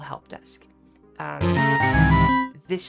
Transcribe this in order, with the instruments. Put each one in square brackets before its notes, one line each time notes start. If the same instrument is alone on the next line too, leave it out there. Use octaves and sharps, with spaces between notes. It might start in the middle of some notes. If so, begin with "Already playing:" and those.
[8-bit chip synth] F#2 F3
[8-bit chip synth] C#3 A3 [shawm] A#5
[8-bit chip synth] G#2 C3 [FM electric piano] G5 C#7
[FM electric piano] C2 D#3 E3 [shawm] G#5
[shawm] B5
[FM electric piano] C4